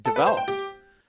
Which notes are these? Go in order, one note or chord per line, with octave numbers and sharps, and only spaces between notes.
A4
B4
C5
G5
G4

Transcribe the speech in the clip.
developed.